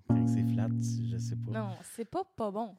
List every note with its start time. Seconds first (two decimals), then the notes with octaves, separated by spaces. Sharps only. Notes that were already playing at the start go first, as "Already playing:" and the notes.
0.09 A#2 A#3 C#4